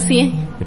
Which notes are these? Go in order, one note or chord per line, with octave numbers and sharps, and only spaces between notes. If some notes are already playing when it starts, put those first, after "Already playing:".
Already playing: F3
D#3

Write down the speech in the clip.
sih Ya,